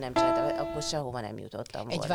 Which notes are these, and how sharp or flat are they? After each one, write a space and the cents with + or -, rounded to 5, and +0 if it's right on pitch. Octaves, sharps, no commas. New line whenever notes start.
E4 +15 A5 +0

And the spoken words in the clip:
nem csináltam, akkor sehova nem jutottam Egy volna.